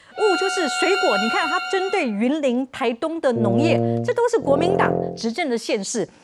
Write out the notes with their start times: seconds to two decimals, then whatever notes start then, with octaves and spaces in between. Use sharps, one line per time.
0.17 F#5 F6
3.36 A#2
4.42 F1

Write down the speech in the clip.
物就是水果，你看它针对云林、台东的农业，这都是国民党执政的县市。